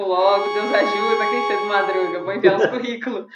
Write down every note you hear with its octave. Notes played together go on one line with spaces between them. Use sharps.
G#4 C#6